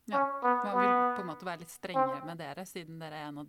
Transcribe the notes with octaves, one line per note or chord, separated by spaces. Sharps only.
C#4
B3
B3
C4